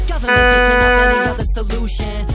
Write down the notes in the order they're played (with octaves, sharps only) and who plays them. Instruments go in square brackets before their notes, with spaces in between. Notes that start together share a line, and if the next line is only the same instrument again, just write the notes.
[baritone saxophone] B3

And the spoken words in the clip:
Government thinking up any other solution.